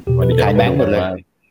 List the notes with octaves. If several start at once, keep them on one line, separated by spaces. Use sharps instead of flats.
E2 B2 G4
B4
A4
B4
C#5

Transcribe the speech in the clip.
วันนี้เดี๋ยวขายแบงค์หมดเลยว่า